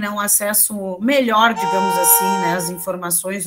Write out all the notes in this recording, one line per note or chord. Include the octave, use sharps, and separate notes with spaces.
A#4 G5 A#5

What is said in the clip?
né, um acesso melhor, digamos assim, né, às informações